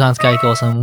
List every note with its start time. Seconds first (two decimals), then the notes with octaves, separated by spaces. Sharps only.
0.19 D#5
0.25 C#6
0.31 E5